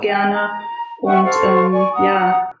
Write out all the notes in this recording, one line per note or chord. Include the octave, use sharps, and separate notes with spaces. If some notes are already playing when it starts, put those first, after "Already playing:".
G5
A#5
E5 F#5 G5 C#6
A4 C5 F5 C#6
D5 G#5 C#6
F#5 A#5 D#6